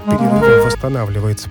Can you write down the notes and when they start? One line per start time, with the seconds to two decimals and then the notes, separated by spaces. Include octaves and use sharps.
0.07 G#3
0.19 A#3
0.30 G#3
0.42 A#4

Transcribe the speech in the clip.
перерыва восстанавливается